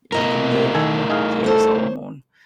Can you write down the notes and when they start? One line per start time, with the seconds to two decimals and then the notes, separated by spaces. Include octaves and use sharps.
0.12 B2 A3 E4 A#4 D#5 A#5
0.54 C3
0.75 D#3 A4 G#5
1.10 D#4 G#4 F5
1.44 A4 C5 C#5